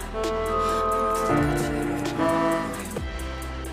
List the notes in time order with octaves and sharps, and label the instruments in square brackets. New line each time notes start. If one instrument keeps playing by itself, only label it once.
[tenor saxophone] A3
[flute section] C5 C6 D#6
[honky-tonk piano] A#2 D3
[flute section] G#5
[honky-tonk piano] A1 [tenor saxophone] E3 [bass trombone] E4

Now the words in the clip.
Mam tylko ciebie w głowie.